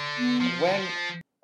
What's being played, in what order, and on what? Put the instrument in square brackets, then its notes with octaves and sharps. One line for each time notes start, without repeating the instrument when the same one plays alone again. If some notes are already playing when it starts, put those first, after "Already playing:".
Already playing: [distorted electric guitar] D3
[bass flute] B3
[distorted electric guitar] F3
D3
F3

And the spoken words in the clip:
when